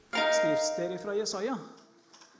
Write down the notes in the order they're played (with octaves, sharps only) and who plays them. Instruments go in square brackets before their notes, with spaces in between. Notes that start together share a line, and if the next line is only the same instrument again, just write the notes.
[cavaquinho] D#4 A#4 F5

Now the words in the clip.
skriftsteder fra Jesaja.